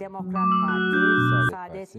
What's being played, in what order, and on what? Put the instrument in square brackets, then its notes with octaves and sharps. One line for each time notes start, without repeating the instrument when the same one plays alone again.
[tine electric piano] F#3
[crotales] D6
[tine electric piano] A3
[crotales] E6
[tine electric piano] F#4 [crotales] F#6
[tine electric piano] D4 [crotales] G6
[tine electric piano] B2